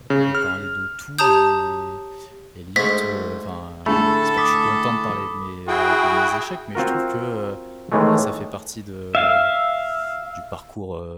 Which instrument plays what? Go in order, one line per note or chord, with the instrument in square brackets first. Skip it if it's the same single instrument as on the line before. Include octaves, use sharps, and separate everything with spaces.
[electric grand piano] C#3
F6
[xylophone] G4 C#5 A5 A#5 D#6 G6
[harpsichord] D2 G#2 D#5 [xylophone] B6
[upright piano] A2 D3 G#4 [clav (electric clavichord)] A3 [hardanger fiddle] A4 [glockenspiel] B5
[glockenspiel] D6 D#6 B6
[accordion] E4 G#4 G5 [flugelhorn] F#4
[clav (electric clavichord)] C4 F4 F#4 A#4
A2 D#3 E3 G#3 A3
[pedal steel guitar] E5 F5